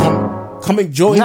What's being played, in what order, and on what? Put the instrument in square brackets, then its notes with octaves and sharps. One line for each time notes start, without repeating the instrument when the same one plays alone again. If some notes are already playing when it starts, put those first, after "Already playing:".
Already playing: [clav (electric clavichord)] G#2 F#3 C#4 E4